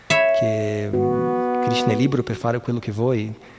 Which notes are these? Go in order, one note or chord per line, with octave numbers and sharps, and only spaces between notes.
C#5 E5
B3 F#4